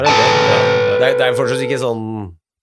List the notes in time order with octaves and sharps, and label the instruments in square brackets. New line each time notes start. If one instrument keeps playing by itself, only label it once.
[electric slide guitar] A4 B4 D#5 G5 A5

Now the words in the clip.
er en del. Ja, eh, ja. Det, er, det er fortsatt ikke sånn